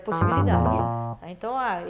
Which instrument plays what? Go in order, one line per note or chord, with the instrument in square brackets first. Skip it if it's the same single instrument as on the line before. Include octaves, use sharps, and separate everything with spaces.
[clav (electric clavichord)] E3
[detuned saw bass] G2 [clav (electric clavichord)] F3
[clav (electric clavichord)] E3
[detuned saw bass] G2
[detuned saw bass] F2 [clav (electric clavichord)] A#2
[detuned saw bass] E2 [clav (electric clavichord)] A2
[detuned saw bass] F2
[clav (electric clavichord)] A#2